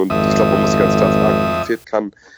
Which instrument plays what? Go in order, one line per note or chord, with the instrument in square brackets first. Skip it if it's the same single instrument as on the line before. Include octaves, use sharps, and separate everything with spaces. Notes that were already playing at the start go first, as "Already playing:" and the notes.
[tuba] G#1 [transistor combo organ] F2 E5 D#6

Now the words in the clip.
und ich glaube, man muss sich ganz klar fragen, wie fit kann